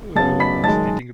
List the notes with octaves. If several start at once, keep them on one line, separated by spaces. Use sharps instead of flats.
F#2 C#3 F#3 B3 A5 A6
B5 B6
F#2 D#3 G#3 A5 A6